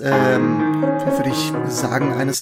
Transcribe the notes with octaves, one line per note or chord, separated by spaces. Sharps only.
G#2 G#4
D#3
D#3
C#4
C#4
D#3
B2
B2
B2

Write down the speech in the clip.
ähm, würde ich sagen, eines